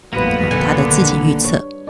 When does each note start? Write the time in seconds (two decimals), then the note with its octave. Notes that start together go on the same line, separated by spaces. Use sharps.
0.13 A1 F2 A#3 B3 F#4 B4
0.51 B1 D3 D#3 A#3 A4 G#5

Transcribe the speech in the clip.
啊，他的自己预测，